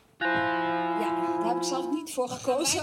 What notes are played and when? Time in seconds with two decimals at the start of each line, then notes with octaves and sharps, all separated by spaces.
0.21 E4 F4 C5 G#5 F#6 G6 A#6